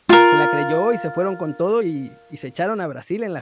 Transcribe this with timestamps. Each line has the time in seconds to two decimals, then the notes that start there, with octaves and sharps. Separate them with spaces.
0.09 F4 A#4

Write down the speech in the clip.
se la creyó y se fueron con todo y, se echaron a Brasil en la